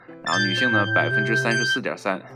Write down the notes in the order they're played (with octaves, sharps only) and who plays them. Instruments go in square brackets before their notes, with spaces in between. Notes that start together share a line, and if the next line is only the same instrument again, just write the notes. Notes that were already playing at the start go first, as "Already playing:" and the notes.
[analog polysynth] A6
[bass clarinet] A#2 [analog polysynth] G6
[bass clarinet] A2
A2
A#2
C3
[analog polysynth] G6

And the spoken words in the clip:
然后女性呢百分之三十四点三，